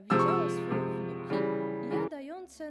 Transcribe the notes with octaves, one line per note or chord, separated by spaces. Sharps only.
C3 F3 G#3 E6
C#6
E6
C3 F3 G#3
C#3 E3 G3
C#3 E3